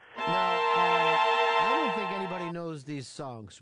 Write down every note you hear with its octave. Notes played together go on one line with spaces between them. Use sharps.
A#4 E5 G5 A5 A#5 C6